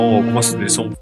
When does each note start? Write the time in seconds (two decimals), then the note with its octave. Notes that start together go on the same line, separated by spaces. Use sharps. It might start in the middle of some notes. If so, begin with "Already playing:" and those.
Already playing: A#3 D#4
0.10 A#2
0.31 A3
0.50 F3
0.68 D#4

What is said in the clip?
algumas deles são